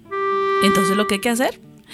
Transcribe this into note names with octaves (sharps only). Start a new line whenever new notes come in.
G4